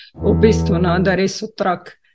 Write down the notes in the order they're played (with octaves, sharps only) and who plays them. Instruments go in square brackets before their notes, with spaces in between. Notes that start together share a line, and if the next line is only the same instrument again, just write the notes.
[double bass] E2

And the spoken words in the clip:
v bistvu, no, da res otrok